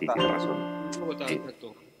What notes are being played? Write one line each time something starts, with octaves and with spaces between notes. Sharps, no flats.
F3 D4 C5 C6 F7 G7